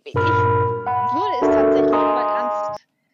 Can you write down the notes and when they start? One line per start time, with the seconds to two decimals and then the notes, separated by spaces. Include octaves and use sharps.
0.14 G2 A#2 A#4 B5 F6
0.87 F#5 B5
1.42 D4 F#4 A4 A#4 E5
1.93 D#5 G#5 A#5 C6 D#6